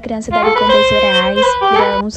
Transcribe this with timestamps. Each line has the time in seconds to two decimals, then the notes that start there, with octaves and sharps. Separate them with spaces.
0.32 F4
0.43 A4
0.56 B4
0.69 C5
1.36 C5
1.43 B4
1.62 G4
1.75 A4
1.80 B4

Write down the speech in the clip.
criança deve conter cereais, grãos,